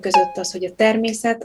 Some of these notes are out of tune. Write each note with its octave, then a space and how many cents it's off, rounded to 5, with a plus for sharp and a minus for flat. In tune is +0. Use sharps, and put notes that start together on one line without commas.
C5 +0 G#5 +0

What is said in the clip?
között az, hogy a természet,